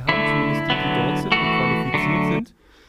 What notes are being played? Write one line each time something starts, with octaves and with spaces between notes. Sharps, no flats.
D3 A3 E4
D3 F#3 B3
E3 A3 F#4
D3 F#3 A3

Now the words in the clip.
haben, zumindest die, die dort sind und qualifiziert sind.